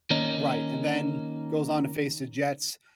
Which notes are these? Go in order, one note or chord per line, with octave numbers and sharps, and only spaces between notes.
D#3 A#3 C#4 D#4